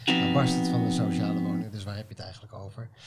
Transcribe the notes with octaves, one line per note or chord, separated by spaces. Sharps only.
F3 B3 C4 D#4 F#4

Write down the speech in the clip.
Daar barst het van de sociale woningen. Dus waar heb je het eigenlijk over?